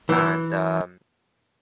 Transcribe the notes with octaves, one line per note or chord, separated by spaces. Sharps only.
E3